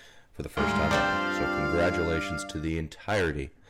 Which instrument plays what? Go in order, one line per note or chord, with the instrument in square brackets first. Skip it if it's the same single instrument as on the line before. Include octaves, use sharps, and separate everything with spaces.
[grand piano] D2 G#2 [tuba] G3 [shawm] F5
[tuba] G2 [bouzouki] F3 C4 C5 [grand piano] D5